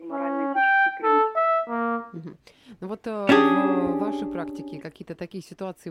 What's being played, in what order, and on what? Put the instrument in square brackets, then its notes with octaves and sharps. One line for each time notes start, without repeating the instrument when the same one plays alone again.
[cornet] C#4
G5
A4
E5
A#3
[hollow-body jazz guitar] C#4 D4 G4 G#4